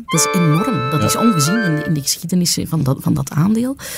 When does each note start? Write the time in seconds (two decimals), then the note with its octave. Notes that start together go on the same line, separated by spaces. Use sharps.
0.08 C6
0.14 D4 A4 C5 D6
0.50 D6
0.58 D4 A4 C5 E6
1.02 D4 A4 C5
1.45 F4 A4 D5 F6
1.56 G6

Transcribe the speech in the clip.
Dat is enorm. Dat is ongezien in de, in de geschiedenis van dat, van dat aandeel.